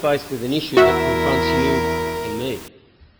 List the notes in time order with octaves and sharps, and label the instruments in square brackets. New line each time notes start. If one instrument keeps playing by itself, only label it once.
[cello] E2 E4 [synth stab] F#4 E5 [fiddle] A#4